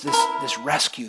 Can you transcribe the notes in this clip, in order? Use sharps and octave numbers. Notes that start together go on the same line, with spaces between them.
E4
A#4
E4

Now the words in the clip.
this, this rescue,